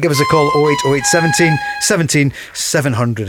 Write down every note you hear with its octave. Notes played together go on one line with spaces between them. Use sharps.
C6
B5
G#5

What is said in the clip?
Give us a call 0808 17 17 700.